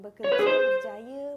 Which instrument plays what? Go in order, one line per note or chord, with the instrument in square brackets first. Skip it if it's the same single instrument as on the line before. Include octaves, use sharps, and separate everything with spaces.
[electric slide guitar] C#5
B4
G#4
C5